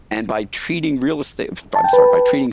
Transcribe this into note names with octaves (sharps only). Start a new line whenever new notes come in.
A5
G5
B4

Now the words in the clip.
and by treating real estate, I'm sorry, by treating